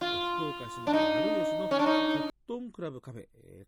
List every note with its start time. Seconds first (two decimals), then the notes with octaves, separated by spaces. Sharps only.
0.01 F4
0.87 D4
0.93 D#4
1.71 C#4
1.79 D4
1.86 D#4